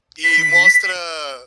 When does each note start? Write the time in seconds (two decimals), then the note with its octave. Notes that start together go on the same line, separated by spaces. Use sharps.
0.24 B6